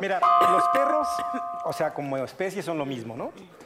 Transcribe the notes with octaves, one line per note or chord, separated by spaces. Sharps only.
F5 C6 D6 D#6